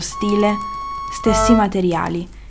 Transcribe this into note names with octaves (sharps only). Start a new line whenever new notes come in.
C#6
F#1 A#2 A3 E5